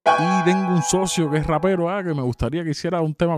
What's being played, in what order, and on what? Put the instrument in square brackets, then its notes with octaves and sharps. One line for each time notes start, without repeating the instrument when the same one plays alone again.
[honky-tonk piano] B4 E5 G5 G#5 C#6 F#6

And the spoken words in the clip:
Y tengo un socio que es rapero, ah, que me gustaría que hiciera un tema